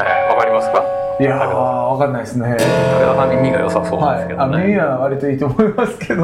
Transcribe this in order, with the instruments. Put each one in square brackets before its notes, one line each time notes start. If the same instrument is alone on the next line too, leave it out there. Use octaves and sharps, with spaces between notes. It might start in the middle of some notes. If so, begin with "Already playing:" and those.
[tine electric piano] C#5 F#5 G5
[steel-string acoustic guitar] F2 G#2 C3 D#3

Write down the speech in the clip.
えー分かりますか？いやー武田さん。わかんないですね。武田さん耳が良さそうですけどね、耳は割といいと思いますけど。